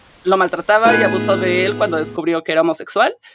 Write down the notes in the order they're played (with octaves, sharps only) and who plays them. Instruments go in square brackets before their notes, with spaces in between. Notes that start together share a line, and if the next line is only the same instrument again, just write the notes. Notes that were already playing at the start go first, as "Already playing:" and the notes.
[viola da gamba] A2 B3 G#4 [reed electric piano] A3 D#4 F4 [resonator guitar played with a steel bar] B4 G#5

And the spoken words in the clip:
lo maltrataba y abusó de él cuando descubrió que era homosexual.